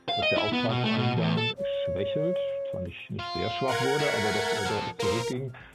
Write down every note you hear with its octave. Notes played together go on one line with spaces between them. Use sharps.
F5
D#5
E4
B3
B2
A3
B2
E2
A4
C#5
F4
A#4 F#5 G#6
A3
F3 A4
A#3 A#4 C5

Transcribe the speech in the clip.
dass der Auftragseingang schwächelt, zwar nicht, nicht sehr schwach wurde, aber doch äh, deutlich zurückging